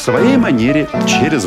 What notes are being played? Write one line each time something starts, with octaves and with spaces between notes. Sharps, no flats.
B4
B2 F#3 A3 A#4
E5
D#5
B2 F#3 A3 E5
F#5